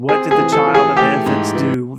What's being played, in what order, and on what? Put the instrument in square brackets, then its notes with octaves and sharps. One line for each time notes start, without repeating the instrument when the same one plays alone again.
[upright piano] C4 [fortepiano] G#4
[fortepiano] G#4
[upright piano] E3
[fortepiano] A4
[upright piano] E3
[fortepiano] G#4
[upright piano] A3 [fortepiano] G4
[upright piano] G#2
E3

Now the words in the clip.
What did the child and the infants do?